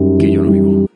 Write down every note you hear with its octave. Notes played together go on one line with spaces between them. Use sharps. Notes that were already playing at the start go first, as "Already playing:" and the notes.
Already playing: F#2 G3 D#4
E3
G3